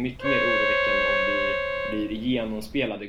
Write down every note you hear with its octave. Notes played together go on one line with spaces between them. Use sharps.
C5 C#5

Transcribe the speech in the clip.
mycket mer oroväckande om vi blir genomspelade